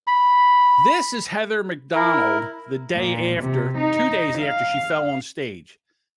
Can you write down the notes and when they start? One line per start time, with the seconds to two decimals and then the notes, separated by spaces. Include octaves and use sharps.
0.07 B5
1.95 E4 A#4
2.96 A#2
3.39 C3
3.75 D#4
4.41 F5